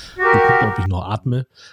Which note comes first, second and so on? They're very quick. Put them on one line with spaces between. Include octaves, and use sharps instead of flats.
F#4 G4 A#4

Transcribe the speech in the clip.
geguckt, ob ich noch atme.